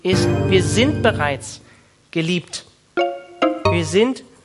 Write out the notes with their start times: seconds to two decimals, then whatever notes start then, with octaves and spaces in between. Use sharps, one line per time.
0.12 C#2 G2 A#2 D3 G6 D#7
2.97 F4 C#5 F5
3.42 D#4 E4 C5 F5
3.65 G2 D#5 A#5 C#6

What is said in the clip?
ist, wir sind bereits geliebt. Wir sind